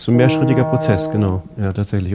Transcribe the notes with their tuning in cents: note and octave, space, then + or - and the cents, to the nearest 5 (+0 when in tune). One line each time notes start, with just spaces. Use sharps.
D#3 +20